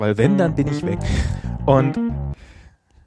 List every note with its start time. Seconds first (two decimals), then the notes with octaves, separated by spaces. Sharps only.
0.24 C#3
0.48 G#1
0.67 D3
0.83 F3
0.97 G1
1.09 C2
1.22 F#1
1.44 A#1
1.59 A#1
1.79 D#3
1.96 A#3
2.09 C#2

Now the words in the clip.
Weil wenn, dann bin ich weg. Und